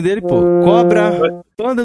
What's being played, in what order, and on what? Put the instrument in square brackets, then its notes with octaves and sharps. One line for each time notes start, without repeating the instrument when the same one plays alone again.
[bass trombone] F3